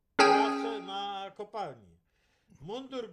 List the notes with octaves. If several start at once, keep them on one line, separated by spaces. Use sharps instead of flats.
C#4 G#4 G5 G#5